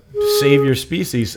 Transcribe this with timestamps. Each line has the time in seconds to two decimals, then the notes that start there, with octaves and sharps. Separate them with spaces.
0.15 G#4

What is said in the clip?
save your species.